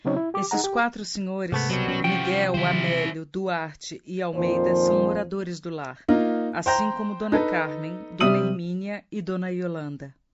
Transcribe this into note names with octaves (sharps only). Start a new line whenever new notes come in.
C#3 F#3 C4 C#4 D#4 C#5
E4
G4 D6
D#4 G#4 F#5 A#5
G4
G#2 C3 A3 B3
C2 B2 F#3 G3
F#3 C#4
C3 F3 F#4 G5
D#3 E3 F#3 E4 C5
F2 A#2 D#3 F3 C5
A#3 D#4 F4
C5 G5 A#5 G6 A#6
D#4 A4 B4
C3 G3 E5 D#6 D#7 F#7